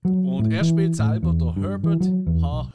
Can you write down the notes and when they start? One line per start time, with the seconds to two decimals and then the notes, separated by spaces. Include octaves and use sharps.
0.05 F#3
0.39 A2
0.61 E3
0.99 A2
1.23 E2
1.57 G2
1.84 E3
2.01 F#3
2.27 E2
2.52 B1